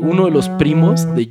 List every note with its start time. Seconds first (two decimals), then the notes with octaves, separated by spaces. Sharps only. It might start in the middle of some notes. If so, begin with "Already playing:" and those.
Already playing: E3
0.30 F#3
0.69 E3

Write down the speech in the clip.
uno de los primos de